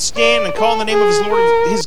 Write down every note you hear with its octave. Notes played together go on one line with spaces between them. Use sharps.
D5
A4
G#4
A#4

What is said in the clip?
stand and call in the name of his Lord, his